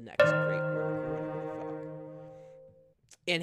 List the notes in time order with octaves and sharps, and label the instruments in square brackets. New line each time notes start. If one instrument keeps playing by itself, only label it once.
[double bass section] D#3 [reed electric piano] C5 F6 [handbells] D5